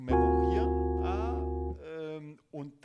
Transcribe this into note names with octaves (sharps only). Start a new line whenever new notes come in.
D2 C4 F4 F#4 A#4 G#5